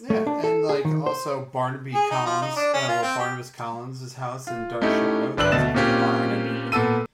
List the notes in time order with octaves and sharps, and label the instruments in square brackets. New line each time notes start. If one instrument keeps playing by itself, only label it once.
[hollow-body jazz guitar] A3
D4
A4
G#4
D#3
C5
[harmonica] G#4
D#4
F3
D#4
D4
C#4
F4
C4
G4
[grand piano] F4
A3 C#4 D#4 E4 G4
G#1 D4 B4 E6 F#6 F#7
D2 B2 D#5 A6 E7
A#2 A#3 C4 C#4 F4 G4
A#2 B3 A4 E6 D#7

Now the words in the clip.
yeah, and like also Barnaby Collins, uh, well Barnabas Collins' house in Dark Shadow. That's a very iconic. Barnaby,